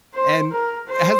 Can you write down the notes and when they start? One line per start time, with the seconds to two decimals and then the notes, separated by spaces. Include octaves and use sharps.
0.14 C5
0.51 A#4
0.87 C5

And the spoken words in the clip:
And has